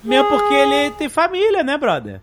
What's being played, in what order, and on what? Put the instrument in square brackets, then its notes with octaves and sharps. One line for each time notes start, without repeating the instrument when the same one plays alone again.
[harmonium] G#4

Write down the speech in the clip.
Mesmo porque ele tem família, né, brother?